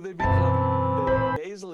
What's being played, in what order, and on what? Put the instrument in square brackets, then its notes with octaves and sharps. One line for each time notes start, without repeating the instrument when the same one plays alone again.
[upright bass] F#2 B2 [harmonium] E3 C4 E4 [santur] A5
[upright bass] A1 A#2 [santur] C5 B5